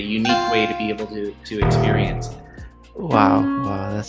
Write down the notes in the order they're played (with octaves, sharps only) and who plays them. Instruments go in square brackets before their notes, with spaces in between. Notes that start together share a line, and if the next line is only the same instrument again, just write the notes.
[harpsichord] F4 G5
[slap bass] D#1
[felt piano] C#4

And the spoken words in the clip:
unique way to be able to to experience it. Wow, wow, that's